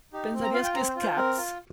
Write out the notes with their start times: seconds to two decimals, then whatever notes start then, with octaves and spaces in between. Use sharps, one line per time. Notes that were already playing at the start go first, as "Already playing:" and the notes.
0.13 D#4 G4
0.33 C4
0.44 A#5
0.54 F4 F5
0.64 G5
0.75 C4 A#5
0.88 C5
0.96 F4
1.03 C5
1.16 C4 A#4
1.37 F4